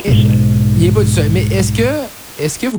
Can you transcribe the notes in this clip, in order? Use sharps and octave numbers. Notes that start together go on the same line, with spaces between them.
B1 G#2